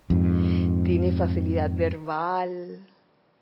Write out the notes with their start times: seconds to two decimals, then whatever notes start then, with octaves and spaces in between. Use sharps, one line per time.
0.10 F2 G#2